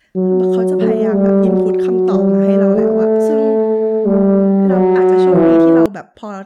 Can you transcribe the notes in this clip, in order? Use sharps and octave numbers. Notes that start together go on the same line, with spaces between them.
F#3
A3
G3
F#3
G3
A3
G3
F#3
E3